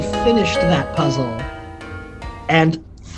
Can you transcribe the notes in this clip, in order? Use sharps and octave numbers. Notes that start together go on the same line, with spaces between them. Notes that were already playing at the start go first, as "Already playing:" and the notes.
Already playing: G3 G#3 B3
G#4
C#4
E4
D#3
D#3
A#3